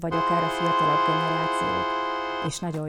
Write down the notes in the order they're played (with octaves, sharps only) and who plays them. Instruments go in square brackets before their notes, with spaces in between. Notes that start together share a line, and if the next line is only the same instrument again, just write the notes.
[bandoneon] E4 F4 G#4 C5 F#5 C6